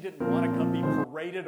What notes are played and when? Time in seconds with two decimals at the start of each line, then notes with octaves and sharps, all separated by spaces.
0.20 A#2 F3 C4 A#4
0.51 A#2 F3 C4
0.83 D#3 G#3 C4 C5